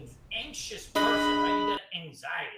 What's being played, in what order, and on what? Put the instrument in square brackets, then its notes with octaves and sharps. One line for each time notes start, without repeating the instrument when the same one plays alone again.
[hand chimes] D4 G#4 F#6 [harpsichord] D#5 [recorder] B5